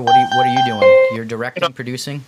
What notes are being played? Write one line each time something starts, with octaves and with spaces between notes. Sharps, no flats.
G5
G5
G5
C5